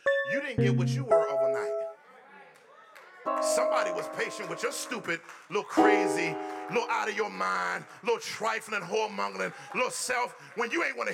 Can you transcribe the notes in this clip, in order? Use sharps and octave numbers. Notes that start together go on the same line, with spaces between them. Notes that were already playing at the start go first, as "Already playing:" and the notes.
C#5 A6
C3 A#3
G#4 E5
C4 D#4 C#5 E5
D#4 G4 G#4 B4 F#5